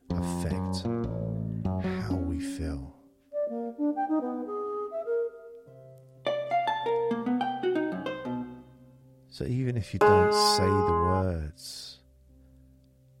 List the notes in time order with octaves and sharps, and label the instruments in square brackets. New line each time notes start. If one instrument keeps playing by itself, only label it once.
[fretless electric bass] F2
F#2
A#2
A1
F#2
F#3
C#4
[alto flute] D5
A#3
D4
G5
D#4
B3
G#4
E5
A#4
[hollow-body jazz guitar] D5
F5
A5
A#4
A#3
B3
G5
F#4
D#4
F#2
C5
B2
[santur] G#3